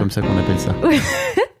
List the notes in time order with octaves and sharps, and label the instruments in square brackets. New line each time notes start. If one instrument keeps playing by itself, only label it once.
[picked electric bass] C2 F3 G3 [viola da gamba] D#3 B3 D#4